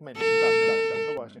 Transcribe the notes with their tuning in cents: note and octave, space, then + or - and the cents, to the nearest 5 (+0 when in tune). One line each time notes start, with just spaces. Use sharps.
A4 +35